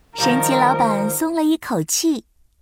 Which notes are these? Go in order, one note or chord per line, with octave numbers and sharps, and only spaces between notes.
D#3 F3 G3 A#4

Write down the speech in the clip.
神奇老板松了一口气。